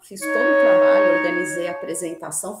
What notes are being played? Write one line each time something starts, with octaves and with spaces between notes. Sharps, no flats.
D#4 C#5